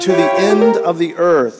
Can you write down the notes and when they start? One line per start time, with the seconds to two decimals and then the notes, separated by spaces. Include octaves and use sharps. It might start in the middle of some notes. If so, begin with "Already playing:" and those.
Already playing: F4
0.09 E4 G4 C#5 G5
0.50 G4
0.61 A#4